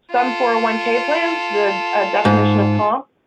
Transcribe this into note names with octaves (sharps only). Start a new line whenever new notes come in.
F4 A4
G#2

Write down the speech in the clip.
some 401k plans, the uh, definition of comp